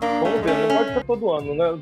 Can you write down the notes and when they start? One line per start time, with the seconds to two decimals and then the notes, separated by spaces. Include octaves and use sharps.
0.02 A#3 D4
0.25 A3 C#4
0.42 G#3
0.47 A3 C#4
0.70 C#4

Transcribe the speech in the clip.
vamos ver, não pode ser todo ano, né?